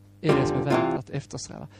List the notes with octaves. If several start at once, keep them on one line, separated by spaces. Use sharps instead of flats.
E2 D3 G3 F4
C2 C3 E3 F4